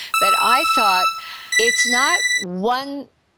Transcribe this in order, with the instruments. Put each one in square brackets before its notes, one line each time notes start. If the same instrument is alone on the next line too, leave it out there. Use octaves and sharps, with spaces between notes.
[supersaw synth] E6
B6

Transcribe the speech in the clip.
But I thought it's not one